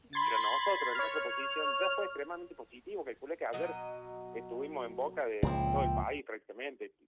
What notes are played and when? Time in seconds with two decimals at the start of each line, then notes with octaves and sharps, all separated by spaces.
0.13 B5 C6 G#6 A6
0.95 C#5 F6
3.53 B2 F#3 D#5
5.43 C#2 A#2 F3 C4 E4